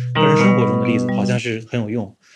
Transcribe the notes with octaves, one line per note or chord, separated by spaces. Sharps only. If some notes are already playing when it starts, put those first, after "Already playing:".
Already playing: B2
D#3 G3
B2 G3
B3
B3
G3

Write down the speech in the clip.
个人生活中的例子，好像是很有用。